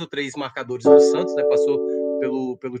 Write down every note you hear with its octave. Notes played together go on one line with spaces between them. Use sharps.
C#4 F#4 A4 D5